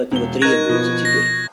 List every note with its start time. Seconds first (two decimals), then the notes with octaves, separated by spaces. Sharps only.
0.11 E1 G7
0.42 D#4 A#4 C#6 F#6 G#6 A#6
0.69 B2 F3
1.05 A#6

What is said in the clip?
от него требуется теперь.